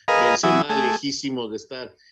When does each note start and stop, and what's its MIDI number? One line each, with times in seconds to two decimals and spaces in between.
0.08 0.35 68
0.08 0.35 70
0.08 0.35 71
0.08 0.35 75
0.08 0.35 77
0.43 0.62 52
0.43 0.62 54
0.43 0.62 64
0.43 0.62 80
0.43 0.62 87
0.70 0.96 57
0.70 0.96 68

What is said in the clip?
Benzema lejísimo de estar